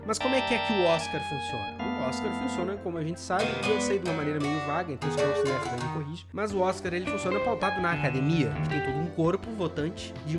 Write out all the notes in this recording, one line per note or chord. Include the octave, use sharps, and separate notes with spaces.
D5 E5 G5 A5 A#5
G#5
A3 B3 F5
C3 D#3 A#3 B3
G#3 B3 B4 D5
D#3 F#3
D4 F#4
D#3 B3 G#4
A3 F#4 G#4 D5
D3 F4 F5
E4 F#5
D#3 D#4
D4
C5
G#5
D3
D#2
G4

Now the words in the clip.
Mas como é que é que o Oscar funciona? O Oscar funciona como a gente sabe, e eu sei de uma maneira meio vaga, então se tiver um cinéfilo aí me corrija. Mas o Oscar ele funciona pautado na academia, que tem todo um corpo votante de